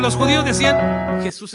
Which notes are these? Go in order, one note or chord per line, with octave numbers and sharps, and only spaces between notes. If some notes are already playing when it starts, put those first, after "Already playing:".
Already playing: E2 B2 F#3
E2 C#5
F#3
E5
F#3
F#3